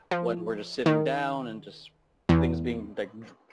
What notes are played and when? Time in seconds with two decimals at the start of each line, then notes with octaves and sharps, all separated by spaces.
0.11 F3
0.86 D#3
2.29 E2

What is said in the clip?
when we're just sitting down and just things being like